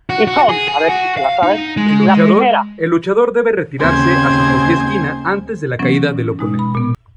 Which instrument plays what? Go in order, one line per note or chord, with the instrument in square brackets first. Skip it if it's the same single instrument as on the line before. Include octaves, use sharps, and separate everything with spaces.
[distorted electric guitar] F#4
F#4
G#4
G#4
F#4
F5
D#4
G#3
[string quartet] D#2 C#3 C4 C5 G#5 G#6
[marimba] E3 F#3 B3 C#4
B2 G#3 D#4
B5
A#2 B3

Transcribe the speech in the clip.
que son, a ver si se la saben, El la luchador, primera, el luchador debe retirarse a su propia esquina antes de la caída del oponente.